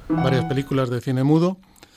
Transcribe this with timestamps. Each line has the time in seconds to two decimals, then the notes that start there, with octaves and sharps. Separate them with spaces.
0.10 E3
0.18 F#5